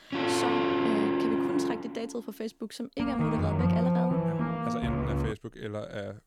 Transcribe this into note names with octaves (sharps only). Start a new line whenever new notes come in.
C#4 F4 A4
A#3
D#3
F#2
F3
E3
A#3
C#2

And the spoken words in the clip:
så øh, kan vi kun trække det data ud fra Facebook, som ikke er modereret væk allerede. Ja, altså enten af Facebook eller af...